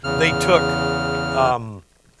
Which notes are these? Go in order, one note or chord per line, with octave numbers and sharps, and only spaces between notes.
E2 C#3 F6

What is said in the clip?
they took um,